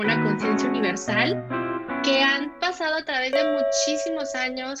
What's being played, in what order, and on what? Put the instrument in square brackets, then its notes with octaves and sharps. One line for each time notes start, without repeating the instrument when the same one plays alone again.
[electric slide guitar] D#3 A#3 C4 F#4 B4
G#3 A3 C#4 F#4
B2 D#5 F5
C4 E4 F4 G4 C5
B3 C#4 E4
[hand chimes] C#5 E5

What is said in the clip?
una conciencia universal, que han pasado a través de muchísimos años,